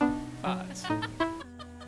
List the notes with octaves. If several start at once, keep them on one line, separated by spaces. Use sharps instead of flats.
B3 D4
F#3
A2 D#4
E4